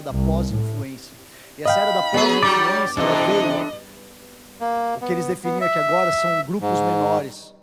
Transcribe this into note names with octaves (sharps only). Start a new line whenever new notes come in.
C2
A2
D#5 F5 G5 B5
F#3 B3 G#4
F#3 G3 D5 G5 D6
E2 C3 D4 A4 D#5
A#3
B3
B3
E5
G#2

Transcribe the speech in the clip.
da pós-influência. E essa era da pós-influência, ela veio. O que eles definiam é que agora são grupos menores.